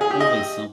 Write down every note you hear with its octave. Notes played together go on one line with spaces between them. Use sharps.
G#4
G4
D#5